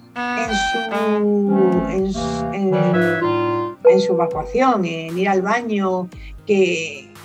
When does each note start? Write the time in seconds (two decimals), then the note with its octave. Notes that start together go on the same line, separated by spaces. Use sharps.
0.15 B3
0.50 G5
0.91 G#3
1.48 E3 F3 A3 C4 C#4
2.14 D#2 C3 E3 A3 A#3
2.71 D#3 E3 G3
2.93 G#2 F4 B4 C#5 E5
3.22 A2 G3 D#4 F4
3.85 B4 A5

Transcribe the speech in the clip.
en su, en, su evacuación, en ir al baño, que,